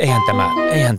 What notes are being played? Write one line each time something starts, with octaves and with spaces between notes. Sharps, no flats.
G4 C6
B3 C6
E4 D#5